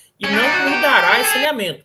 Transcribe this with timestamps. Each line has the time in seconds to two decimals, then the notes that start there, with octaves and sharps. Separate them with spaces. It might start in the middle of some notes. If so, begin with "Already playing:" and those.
0.24 C#4
0.33 D4
0.44 D#4
0.53 F#4
0.68 G4
1.10 A4
1.24 G#4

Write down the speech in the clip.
e não mudará esse alinhamento.